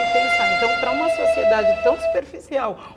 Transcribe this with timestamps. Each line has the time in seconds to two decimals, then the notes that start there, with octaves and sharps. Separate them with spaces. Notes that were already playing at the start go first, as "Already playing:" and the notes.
Already playing: F5
0.86 E5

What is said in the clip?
e pensar. Então, para uma sociedade tão superficial,